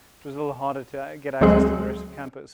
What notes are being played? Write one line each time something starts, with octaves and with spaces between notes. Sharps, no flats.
D2 F#3 G#3 C4 G#4 F#6